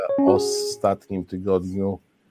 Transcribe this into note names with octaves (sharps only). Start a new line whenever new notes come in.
C#5
C#4
F#4
G#4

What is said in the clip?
ostatnim tygodniu